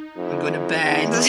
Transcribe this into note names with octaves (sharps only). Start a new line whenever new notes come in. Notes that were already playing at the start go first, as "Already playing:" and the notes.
Already playing: D#4
F2 E4
E2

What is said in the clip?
and going to bed